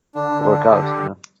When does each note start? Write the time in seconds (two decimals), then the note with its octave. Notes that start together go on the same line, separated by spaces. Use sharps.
0.15 D3 D4
0.43 D4
0.70 G4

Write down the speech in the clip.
work out you know